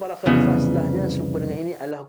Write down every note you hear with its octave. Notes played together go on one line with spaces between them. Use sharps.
C2 F2 C#3 E3 B3